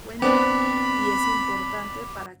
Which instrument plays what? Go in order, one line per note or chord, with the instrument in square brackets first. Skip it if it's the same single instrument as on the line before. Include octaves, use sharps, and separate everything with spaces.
[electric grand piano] B3 D4 [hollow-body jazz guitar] C4 D5 [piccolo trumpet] B5 [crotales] D6